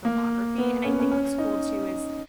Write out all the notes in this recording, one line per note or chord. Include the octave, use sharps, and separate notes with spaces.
A#3
B3
C#4
B3
C#4
C#4
D#4